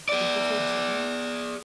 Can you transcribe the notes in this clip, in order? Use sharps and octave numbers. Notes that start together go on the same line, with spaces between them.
G#4 D5